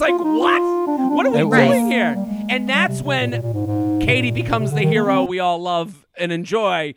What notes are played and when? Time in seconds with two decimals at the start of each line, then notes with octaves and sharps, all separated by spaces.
0.08 F4
0.19 F4
0.24 D#4
0.40 F4
0.87 D4
0.98 C4
1.10 D4
1.21 C4
1.33 A#3
1.42 G#3
1.52 A#3
2.15 G3
2.26 G#3
2.73 G3
2.88 C3
3.04 C3
3.20 A#2
3.31 A#2
3.42 A#2
3.54 G#2
3.66 G#2
4.07 C3
4.13 A#2
4.49 A#2
4.59 C3
4.72 D3
4.82 D#3
4.95 A#3
5.06 C4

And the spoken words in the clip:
like, what? What are we It was- doing here? And that's when Katie becomes the hero we all love and enjoy.